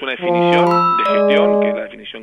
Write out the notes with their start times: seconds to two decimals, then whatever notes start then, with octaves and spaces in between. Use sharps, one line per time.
0.20 F3
0.67 B5 E6
1.06 G#3 D5